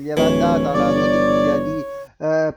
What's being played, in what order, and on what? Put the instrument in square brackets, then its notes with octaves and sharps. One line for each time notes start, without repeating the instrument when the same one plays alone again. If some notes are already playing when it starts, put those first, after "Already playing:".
[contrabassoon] D1 [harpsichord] E3 [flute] C#5
[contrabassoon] G1 [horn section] D5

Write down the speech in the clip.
gliel'ha data la notizia di eh,